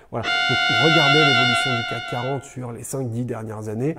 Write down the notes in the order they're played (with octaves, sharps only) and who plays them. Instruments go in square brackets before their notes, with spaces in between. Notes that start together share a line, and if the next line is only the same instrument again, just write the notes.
[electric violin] F5 F#5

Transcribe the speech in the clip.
Voilà. Donc regardez l'évolution du CAC 40 sur les 5-10 dernières années.